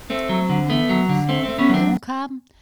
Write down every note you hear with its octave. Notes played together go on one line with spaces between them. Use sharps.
A3 C4
F#3
D3
A3 B3
F#3
D3
A3 C4
C4
A3
B3 C#4
F#3 C4 D4